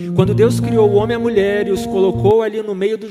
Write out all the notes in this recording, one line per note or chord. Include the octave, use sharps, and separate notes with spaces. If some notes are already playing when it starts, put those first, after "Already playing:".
Already playing: F3
A#2
A#3
A#3
A#3
A#3
A#2